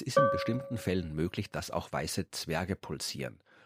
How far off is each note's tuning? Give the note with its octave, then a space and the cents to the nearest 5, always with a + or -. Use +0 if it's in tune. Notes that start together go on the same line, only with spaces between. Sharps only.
C#5 -5 D6 -25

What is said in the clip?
ist in bestimmten Fällen möglich, dass auch weiße Zwerge pulsieren